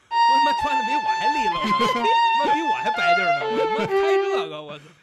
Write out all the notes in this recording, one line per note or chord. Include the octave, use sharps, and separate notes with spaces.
A#5
A5
A5
C6
A#5
A5
F5
A4
G4